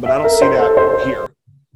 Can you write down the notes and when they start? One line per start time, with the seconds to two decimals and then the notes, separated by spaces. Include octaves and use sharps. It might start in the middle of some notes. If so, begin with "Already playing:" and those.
0.06 E5
0.24 A#4
0.42 C5
0.60 A4
0.77 C5